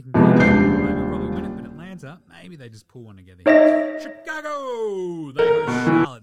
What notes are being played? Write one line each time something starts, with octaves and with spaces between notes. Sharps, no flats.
F2 C3 G#3 B3
D#1 C#2 D4 G6 C7
D#4 C#5 D#5 E5 A#6
A#4
B2
E3